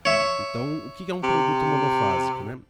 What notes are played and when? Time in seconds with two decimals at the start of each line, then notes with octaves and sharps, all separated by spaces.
0.05 C#5 E5
1.24 C3